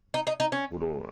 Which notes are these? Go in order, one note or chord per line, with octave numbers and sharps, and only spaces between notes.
D#4
D#4
D#4
C#4